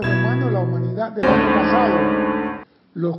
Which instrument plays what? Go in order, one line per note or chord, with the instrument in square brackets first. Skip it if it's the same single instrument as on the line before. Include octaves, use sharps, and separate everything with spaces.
[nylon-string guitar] B2 E4 [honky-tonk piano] G#6 E7
[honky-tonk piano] A1 C#4 [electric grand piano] D2 D3 [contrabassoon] G#2 [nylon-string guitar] C5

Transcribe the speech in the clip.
humanos de la humanidad del año pasado, los